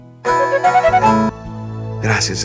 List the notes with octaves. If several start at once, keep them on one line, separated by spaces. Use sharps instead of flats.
B2 B3 E4 B4
C#5
C#5
B2 F#3 C#4 F#5
F#5
E5
F#5
C#3 A3 E4 A5